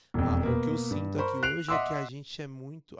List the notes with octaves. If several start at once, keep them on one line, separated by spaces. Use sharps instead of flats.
E1 F2
B2 A#3
G2
A#4 C5 B5 C#6
F#6 C7 D7 F7
D#5 E5 F#5 C6 D6 E6